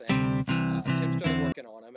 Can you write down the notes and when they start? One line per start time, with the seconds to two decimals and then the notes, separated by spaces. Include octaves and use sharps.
0.09 D2 C3 G3 C4
0.48 C2 C3 E3
0.86 C2 C3 E3
1.24 E2 D3 C4 E4